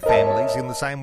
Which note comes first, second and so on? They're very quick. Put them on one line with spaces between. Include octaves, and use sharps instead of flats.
D#5 A#4 A5 E5 C#5